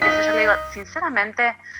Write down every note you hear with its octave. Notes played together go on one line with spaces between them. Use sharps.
D#4 D#6 B6